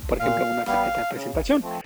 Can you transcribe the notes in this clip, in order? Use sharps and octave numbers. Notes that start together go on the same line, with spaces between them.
A#2 F5
G3 B3 F5
C#3
F3 A3 C4